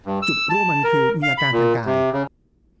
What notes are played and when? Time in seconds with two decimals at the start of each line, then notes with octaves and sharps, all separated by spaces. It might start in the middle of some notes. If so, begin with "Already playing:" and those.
0.06 G2
0.22 E6
0.50 A5
0.84 A#4
1.23 F5
1.38 B5
1.52 A#2
1.86 C3
2.13 C#3